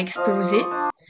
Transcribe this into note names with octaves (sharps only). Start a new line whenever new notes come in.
F3 D#5 F5
D5 C#6 D#6
D4 C5 D#5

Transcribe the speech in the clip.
explosé.